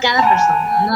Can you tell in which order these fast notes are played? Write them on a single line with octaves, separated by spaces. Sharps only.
A5 F#5 G#5